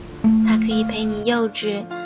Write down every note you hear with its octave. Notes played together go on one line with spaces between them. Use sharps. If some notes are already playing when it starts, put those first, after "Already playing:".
A3